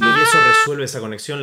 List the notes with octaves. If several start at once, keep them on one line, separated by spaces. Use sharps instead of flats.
G4
A4
A#4
A4